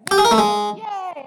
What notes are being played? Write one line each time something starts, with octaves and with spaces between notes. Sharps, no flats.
G4
G#4
A#4
A3
G#3